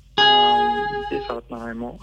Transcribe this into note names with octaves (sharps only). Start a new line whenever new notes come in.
G#4